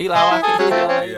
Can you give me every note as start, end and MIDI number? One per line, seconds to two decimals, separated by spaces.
0.16 0.31 75
0.16 0.31 80
0.16 0.31 84
0.31 0.38 64
0.43 0.56 69
0.43 0.56 80
0.43 0.56 87
0.59 0.67 54
0.59 0.67 61
0.70 0.83 57
0.70 0.83 60
0.70 0.83 65
0.89 0.98 60
0.89 0.98 61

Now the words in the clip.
Eli watched it too. Y'all let Yeah.